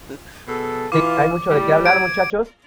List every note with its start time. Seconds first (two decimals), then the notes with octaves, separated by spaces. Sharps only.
0.48 B2 G#4 A4
0.92 E3 F4 D6
1.50 A2 G3
1.86 G#6 D7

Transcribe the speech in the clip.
Sí, hay mucho de qué hablar, muchachos.